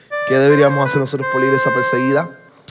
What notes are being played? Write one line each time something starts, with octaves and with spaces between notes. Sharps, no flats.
D5
C5
C#5
C5
B4
C5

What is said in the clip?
qué deberíamos hacer nosotros por la iglesia perseguida.